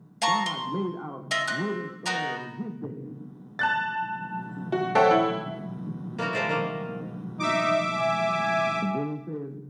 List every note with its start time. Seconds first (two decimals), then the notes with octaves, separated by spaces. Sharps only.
0.22 F5 A5 A#5 C#6
0.46 C6
1.31 F4 D#5 E5
1.47 C4 D6 F#6
2.06 B3 D#4 F#4 A#4
3.59 A5 F#6 A6
4.72 F#4
4.95 A4 C5 C#5 E5 F#5 G5
5.11 E4
6.18 A#3 B3 D#4 E4 F#4 A#4
6.33 F3 G#3 A#4 C5 D5 E5
6.49 D#3 A#3
7.40 D#4 E5 D6
7.92 G#5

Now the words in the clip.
gods made out of wood and stone in his day. And then he says,